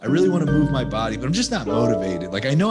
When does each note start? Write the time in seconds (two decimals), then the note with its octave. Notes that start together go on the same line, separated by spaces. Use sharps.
0.05 C#3 F#3 G#3 D4 F#6
0.47 A1 D#3 C#4 A#4 D5 G6
1.66 D4 G#4 A4 B4 D5 E5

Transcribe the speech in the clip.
I really want to move my body, but I'm just not motivated. Like I know